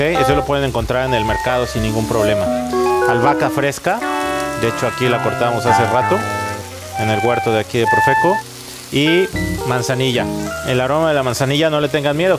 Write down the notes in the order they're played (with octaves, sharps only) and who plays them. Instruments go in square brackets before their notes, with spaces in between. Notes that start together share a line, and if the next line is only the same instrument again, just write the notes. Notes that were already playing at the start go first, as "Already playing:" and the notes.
[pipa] C4
[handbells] A5
A#6
D5
A3
D4
D#5
B3
F#4
G#5
B4
D#4
D5
[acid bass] D4 [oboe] E4 [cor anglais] F#4
[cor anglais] F3
[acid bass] C3 [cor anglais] F5
[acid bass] G2 [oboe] D4 [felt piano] G5 A5
[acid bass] G#2 [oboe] A4
[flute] G5
A5
[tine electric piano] A4 G6
A#1 F#2 F3 D#4 B6
G4 A#4
D#3 G#3 D#4 G#4
E5 F6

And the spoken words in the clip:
Eso lo pueden encontrar en el mercado sin ningún problema albahaca fresca. De hecho, aquí la cortamos hace rato en el huerto de aquí de Profeco. Y manzanilla. El aroma de la manzanilla no le tengan miedo.